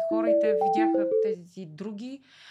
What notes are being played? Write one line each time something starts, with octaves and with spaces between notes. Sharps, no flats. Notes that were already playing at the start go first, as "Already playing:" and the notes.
Already playing: E5
E4
D5
A4
G5
E4
C5
A4